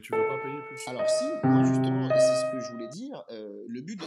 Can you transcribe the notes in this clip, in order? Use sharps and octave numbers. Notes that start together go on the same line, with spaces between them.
A4
D#5
C3
D#5